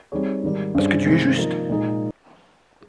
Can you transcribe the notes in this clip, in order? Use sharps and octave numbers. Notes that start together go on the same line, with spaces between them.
G3 C4 D#4 G#4 C#5
G#2 D#3 G3
G2 G3 C#4 G#4 C5
C3 D#3 G#3 C4
F3 A#3 D#4 A#4
A#2 G#3 D#4 A#4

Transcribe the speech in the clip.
Parce que Dieu est juste.